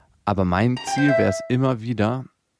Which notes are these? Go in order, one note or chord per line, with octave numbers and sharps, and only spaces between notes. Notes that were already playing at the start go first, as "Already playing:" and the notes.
A#5
G5
C5
E5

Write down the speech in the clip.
aber mein Ziel wäre es immer wieder,